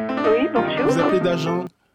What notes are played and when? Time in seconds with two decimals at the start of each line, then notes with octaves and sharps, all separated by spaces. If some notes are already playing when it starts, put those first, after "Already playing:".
Already playing: A2 A3
0.09 C4
0.17 D4
0.24 D#4
0.56 C3 D#3 G3 F4
0.67 D#4
0.77 D4
0.89 C4
0.99 D4
1.09 D#4
1.20 C3 F3 A3
1.47 A4